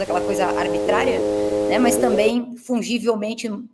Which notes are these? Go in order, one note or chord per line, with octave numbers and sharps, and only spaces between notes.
G#2
F#2
G#2
G#2
G#2
B2
C#3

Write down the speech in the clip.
aquela coisa arbitrária, né, mas também fungivelmente